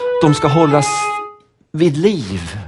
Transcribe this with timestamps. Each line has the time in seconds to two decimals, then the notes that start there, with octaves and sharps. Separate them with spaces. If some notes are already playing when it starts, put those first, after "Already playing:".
Already playing: B4
0.26 A4
0.71 G#4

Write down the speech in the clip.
de ska hållas vid liv.